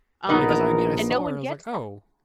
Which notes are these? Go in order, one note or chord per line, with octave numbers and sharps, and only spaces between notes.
A#1 B3 D#4 A#4 D#5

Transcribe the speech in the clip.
um, because but- I mean, I saw no her and I was like, oh,